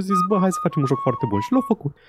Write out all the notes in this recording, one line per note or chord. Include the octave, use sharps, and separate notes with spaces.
D#6
C#6
D#6
C#6
D#6
C#6
A#5
B5
C#6